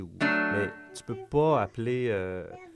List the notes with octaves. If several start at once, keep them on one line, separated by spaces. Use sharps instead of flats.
F#3 A3 D4